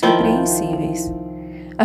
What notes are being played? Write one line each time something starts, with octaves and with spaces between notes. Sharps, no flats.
D#3 F3 E4 G5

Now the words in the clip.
repreensíveis. A